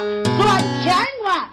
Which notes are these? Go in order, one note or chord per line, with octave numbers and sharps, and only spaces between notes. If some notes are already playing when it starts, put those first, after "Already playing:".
Already playing: G#3
B2
C#4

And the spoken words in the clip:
算天官